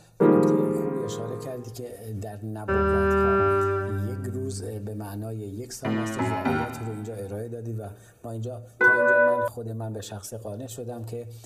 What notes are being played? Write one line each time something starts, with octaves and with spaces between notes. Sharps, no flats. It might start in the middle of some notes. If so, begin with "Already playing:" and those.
D#3 F3 G3 G#3 A#3
D#2 G3
G2
A2
F#2
D#2
F#4 B4
D5